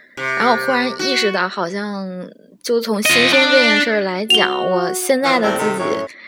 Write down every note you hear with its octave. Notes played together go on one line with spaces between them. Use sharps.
C3
F#4
F4 D#5
D4
F#4 F7 G7
E3 F3 C#5
D#2 A2 G3 C4 A#4 E5
C3 D#3 A4
F#2 A2 C#5